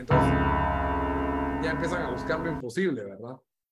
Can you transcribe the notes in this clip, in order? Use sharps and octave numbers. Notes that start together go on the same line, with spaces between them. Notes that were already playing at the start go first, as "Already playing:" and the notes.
F1 C#2 C3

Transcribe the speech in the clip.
Entonces, ya empiezan a buscar lo imposible, ¿verdad?